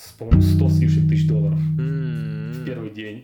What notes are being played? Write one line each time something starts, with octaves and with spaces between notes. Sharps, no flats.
F#2 D#3